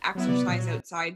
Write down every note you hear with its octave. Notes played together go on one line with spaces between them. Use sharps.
F#3 B3 E4
C3 B3 D5
A#2 F#3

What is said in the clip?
exercise outside